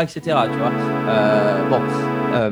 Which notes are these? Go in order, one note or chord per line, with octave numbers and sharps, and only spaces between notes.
C#3 A3 B3 E4